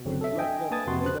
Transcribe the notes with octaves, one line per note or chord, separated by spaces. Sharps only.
G1 D3 F#3 C4
A4 E5
D4 D#5 G5 G#5
A#3 B4 A5 D#6 G#6 A6
F2 C3 F#4 B4 C6
C5 F#6